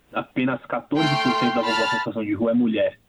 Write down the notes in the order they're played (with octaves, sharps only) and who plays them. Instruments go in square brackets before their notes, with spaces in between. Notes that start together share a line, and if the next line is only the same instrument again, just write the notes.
[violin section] A3 G5 C6 F6 C7
A5 B5 F6 A6